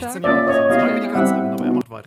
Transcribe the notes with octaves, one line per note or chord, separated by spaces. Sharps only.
A#3 C#4 F4 D5 E5
C#5 D#5
B3 E4 G4 D#5 F5
G3 C4 E4 G4 E5 F#5
B3 D#4 F#4